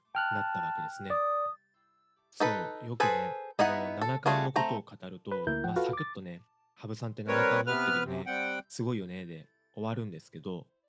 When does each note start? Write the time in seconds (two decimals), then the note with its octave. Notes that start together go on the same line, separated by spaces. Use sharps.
0.15 G5 A5 F6 F#6
1.10 D5 D#6
2.40 D#4 A4 B4
3.00 G#4 A4 B4 C5
3.59 B3 D#4 E4 D#5 F#5
4.01 A4
4.26 G3 A3 F4 F#4 G#4
4.56 A3 C4 A#5
5.31 B4 B5
5.47 D2 A#3 E4 A#4 G6
5.64 F3 F#5 G5
5.76 F4 F#4 A4 B4 F5
5.93 D6 A6
7.28 G3 C4 A#4 B4 C#5
7.66 C3 B3 B4 F6
8.04 F#2 C3
8.26 G3 C4 F#5 G5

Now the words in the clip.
なったわけですね。そう、よくね、あの、七冠のことを語ると、まあ、サクッとね、羽生さんって七冠持ってるよね、すごいよね、で終わるんですけど、